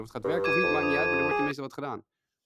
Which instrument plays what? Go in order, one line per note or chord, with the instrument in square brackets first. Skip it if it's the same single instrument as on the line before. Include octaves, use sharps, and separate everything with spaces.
[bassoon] G2
[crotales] D6 G#6 D#7
[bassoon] F2
[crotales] D#6
[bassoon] G#4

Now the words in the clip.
Of het gaat werken of niet, maakt niet uit, maar er wordt tenminste wat gedaan.